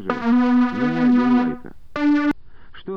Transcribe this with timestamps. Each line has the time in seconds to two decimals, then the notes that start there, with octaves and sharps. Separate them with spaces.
0.10 B3
0.21 A#3
0.32 B3
1.96 D4